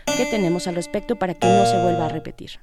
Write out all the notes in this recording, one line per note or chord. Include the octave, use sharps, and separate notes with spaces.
D4
A#2